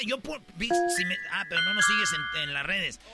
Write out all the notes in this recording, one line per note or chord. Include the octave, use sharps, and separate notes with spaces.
F4 F5 G#6
A6 B6
F#6 C7 G7
D6 F6 G#6